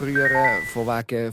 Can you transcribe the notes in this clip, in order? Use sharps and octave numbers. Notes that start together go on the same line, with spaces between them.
G6
A#6
A5
B6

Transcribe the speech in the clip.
rühren, von wegen